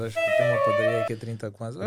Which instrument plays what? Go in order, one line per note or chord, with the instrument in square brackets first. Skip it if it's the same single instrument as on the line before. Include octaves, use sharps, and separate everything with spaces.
[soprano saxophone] E5
D#5
D5
C#5
D5
D#5
E5